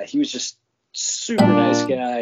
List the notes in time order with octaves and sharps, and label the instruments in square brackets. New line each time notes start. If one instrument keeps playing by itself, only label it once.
[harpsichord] A1 G3 B5 [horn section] A#2 D4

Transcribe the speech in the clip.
he was just super nice guy.